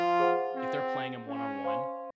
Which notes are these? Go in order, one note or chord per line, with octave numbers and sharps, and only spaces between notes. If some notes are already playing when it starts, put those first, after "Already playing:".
Already playing: F3 F4
G#4 C5 F#5
C4
C#4
C5 F5 C6